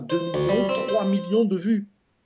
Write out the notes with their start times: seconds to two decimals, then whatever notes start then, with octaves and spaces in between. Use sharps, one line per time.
0.10 C5
0.34 D2
0.49 G3
0.69 C4
0.89 C5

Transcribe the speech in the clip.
2 millions, 3 millions de vues.